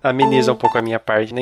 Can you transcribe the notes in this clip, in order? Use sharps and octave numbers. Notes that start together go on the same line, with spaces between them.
A3 A5
A5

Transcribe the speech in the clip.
Ameniza um pouco a minha parte, né?